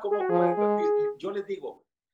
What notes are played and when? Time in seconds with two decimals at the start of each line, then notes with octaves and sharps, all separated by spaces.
0.11 G#4
0.21 F#4
0.30 F3 G#4
0.57 G#3